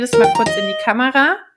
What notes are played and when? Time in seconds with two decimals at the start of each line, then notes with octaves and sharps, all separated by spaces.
0.13 A#4
0.24 G5
0.35 A#5
0.46 D#5